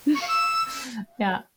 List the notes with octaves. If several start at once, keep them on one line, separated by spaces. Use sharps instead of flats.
C#6
F5
E6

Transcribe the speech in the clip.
ja.